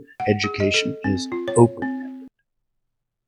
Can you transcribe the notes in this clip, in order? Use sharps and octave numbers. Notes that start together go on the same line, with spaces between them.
F#5
G#4
D#5
A4
C4
F4
C#5
C4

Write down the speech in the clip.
education is open ended.